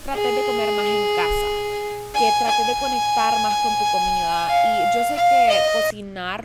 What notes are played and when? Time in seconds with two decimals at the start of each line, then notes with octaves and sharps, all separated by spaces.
0.14 G#4
2.15 G#5
2.48 G#5
4.49 F5
5.16 F5
5.49 D#5